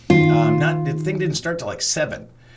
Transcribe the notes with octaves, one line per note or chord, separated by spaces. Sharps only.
D#3 F4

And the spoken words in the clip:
Um, not the thing didn't start till like seven,